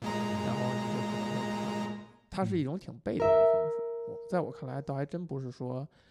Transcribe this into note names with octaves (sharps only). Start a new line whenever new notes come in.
A#2 G#3 A#5
A#4 E5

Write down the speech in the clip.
嗯然后你就可能会看。它是一种挺被动的方式，我在我看来，倒还真不是说